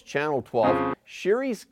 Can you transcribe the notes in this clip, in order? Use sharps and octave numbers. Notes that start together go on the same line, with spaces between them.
F2 C#3 F3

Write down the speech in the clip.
Channel 12, Shiri's